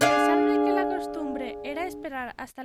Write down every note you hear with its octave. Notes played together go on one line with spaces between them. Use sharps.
D4 G#4 F5